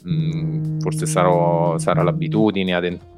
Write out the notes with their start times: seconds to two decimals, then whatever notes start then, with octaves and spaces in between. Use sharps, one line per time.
0.11 D#3
1.94 D#3